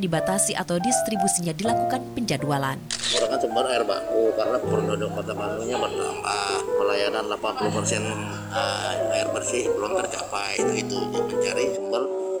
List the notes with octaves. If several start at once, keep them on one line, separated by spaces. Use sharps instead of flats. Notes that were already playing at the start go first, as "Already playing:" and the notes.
Already playing: D3
D5 E5
G5
E5 F#5
F5 G5
A#2 F#3 D#5 F5
C5 D5
D5 E5
D#5 F5
F5 G5
D#5 F5
D5 E5
D5 E5
C#5 D#5
C#5 D#5
G2 E3 G3 G4 A4
G#4
G#4
G4 A4
G#4
G#4
G4 A4
A4 B4
G#2 E3 G#3
C#5
C5 D5
D#5
E5
C#5 D#5
D5 E5
C#5 D#5
C5 D5
A#4 C5
B2 G#3 G4 A4
G#4
G#4
G#4 A#4
A4 B4
B4 C#5